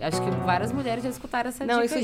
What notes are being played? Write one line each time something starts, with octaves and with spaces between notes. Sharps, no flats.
B2 F#3
C3
F#2
B2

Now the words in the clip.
Acho que várias mulheres já escutaram essa Não, dica isso aí.